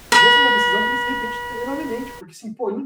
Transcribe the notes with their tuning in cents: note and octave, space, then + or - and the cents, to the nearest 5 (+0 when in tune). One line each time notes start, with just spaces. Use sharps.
B4 -35